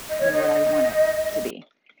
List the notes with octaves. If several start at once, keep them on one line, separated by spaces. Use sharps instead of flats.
D#5
C#5
D#5